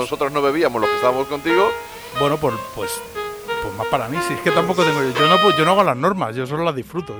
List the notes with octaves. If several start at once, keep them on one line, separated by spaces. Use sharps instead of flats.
G#4
A#4
D#5
C5
A#4
G#4
A#4
A#4
F4
G#4
A#4
D#5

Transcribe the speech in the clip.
nosotros no bebíamos los que estábamos contigo, Bueno, pues, pues, pues más para mí. Si es que tampoco tengo yo. Yo no, yo no hago las normas, yo solo las disfruto.